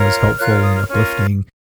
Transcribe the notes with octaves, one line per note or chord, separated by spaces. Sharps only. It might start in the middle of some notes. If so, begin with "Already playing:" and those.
Already playing: F4 A#4 C#5 F6
F4 A#4 C#5 F#6
F6
D#6
F6
C#4 F4 A#4 F6